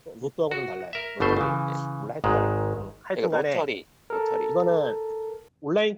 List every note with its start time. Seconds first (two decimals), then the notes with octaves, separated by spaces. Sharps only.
0.51 F#4
0.93 A#4 E5
1.20 G1 B2 A3 C5
1.37 C#3 E3
2.24 G#1 G#2 D#3 G#3
4.10 A4 A#4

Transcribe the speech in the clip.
로또하고 좀 달라요. 로터리에요. 예. 몰라 하여튼간에. 응. 그러니까 하여튼간에 로터리 로터리 이거는 온라인